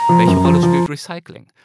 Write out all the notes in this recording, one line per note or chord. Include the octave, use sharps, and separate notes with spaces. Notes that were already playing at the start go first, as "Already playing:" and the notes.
Already playing: A#5
F3
F#2
F3
F3